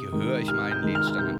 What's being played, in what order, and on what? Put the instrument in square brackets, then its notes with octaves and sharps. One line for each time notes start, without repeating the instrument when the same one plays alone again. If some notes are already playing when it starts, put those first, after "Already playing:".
Already playing: [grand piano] C3 D#6
D#3 G#3
C3 F6
G6
D#3 G#3
F6
F6
C3 G6